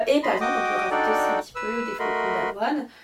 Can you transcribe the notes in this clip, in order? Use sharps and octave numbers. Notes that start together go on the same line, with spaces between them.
D#5 B5 C6
F#4 D#5 G5 D6 D#6
D4 D#4 F#4 A4 D5 G5
B4 E6
A3 F#4 A#4 D#5 B5 C6